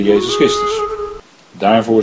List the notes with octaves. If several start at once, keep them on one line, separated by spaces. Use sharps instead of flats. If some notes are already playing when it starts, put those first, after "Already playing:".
E4
F#4
G#4
A4
G#4
A4
G#4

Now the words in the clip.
Jezus Christus. Daarvoor